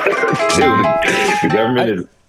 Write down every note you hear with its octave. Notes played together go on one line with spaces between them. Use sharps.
D6
C4 C6
D6
E4 G#4 C6
D6
C4 C6
E4 G#4
C4 B5
G#4 A5
C4 A5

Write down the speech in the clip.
Dude, the, the government is